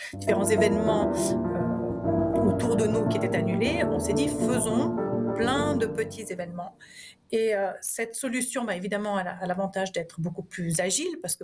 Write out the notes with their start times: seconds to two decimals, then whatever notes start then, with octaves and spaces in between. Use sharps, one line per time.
0.13 G2
0.27 F3 A#3 E4
0.42 G2
0.57 F3 A#3 E4
0.72 E2
0.86 E3 G3 D4 F4
1.01 E2
1.16 E3 G3 D4 F4
1.30 A#2
1.44 F3 A#3
1.59 A#2
1.75 F3 A#3
1.89 A1
2.04 G2 E3 A#3 E4
2.18 A1
2.34 G2 E3 A#3 E4
2.48 A#1
2.62 A#2 F3 A#3 D4
2.77 A#1
2.92 A#2 F3 A#3 D4
3.06 A2
3.21 G3 A#3
3.36 A2
3.51 G3 A#3
3.65 E2
3.80 D3 A3 D4 A4
3.95 E2
4.09 D3 A3 D4 A4
4.25 A#1
4.38 A#2 F3 A3
4.53 A#1
4.68 A#2 F3 A3
4.82 A#2
4.97 G3 D4 A4
5.12 A#2
5.27 G3 D4 A4
5.42 G1
5.56 G2 D3 F3 A#3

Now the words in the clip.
événements autour de nous qui étaient annulés. On s'est dit faisons plein de petits événements. Et euh, cette solution, bah, évidemment, elle a, l'avantage d'être beaucoup plus agile parce que